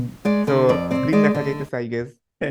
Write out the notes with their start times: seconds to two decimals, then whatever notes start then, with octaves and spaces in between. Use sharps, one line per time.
0.25 G#3 D5
0.47 D3 D5
0.69 F2 D5
0.91 C4 D5
1.13 G#3 D5
1.35 D3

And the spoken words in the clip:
তো স্ক্রিন দেখা যাইতেছে আই গেস